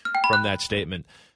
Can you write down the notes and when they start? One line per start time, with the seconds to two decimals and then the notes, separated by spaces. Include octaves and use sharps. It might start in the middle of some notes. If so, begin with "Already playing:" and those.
0.05 F6
0.15 G5
0.24 B5
0.33 F#6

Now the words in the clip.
from that statement